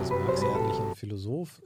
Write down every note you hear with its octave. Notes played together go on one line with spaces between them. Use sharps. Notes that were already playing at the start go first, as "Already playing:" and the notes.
Already playing: C2 C3 F#3
B4
C5
B4
A4